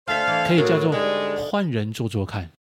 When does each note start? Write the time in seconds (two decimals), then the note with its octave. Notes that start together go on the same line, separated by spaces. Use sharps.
0.08 D2 A4 C5 E5 F5
0.27 E3
0.58 A2 F#3 A#4
0.92 G#2 D3 G3 G#3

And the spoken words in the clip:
可以叫做换人做做看。